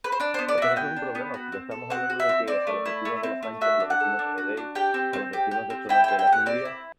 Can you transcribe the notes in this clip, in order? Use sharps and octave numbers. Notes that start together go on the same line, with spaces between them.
B4
C5
D4 D5
B3 C5
D5
F#4 E5
B3 G5
D4
B3
F#4
C4
A4
C4 F#5
F#4
E5
C4
C4 D5
A3
E4
A3
C4
A3
F#4 E5
D4
F#5
A4
D4
F#4
D4
G4 G5
C4
C4
G4
G4
C4
E4 G5
C4 G5
G5
G4
F#5
C4 D5
E4